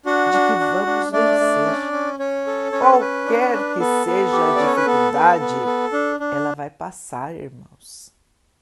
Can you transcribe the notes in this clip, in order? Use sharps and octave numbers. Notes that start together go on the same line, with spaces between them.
D4 F#4 F#5
D4
D4
D4
A3 D4 D5
A3
C#4
C#4
C#4 C#5
A4
C#4 C#5
B4
A4
C#4 B4
D4
D4
B3 A4
B3
G4
E5
C#4 D5
C#5
B4
B3 A4
B3
B3
A4
D4
D4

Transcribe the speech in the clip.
de que vamos vencer. Qualquer que seja a dificuldade, ela vai passar, irmãos.